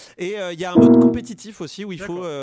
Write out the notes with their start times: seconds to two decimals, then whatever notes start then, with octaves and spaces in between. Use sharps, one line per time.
0.75 B2 A#3 E4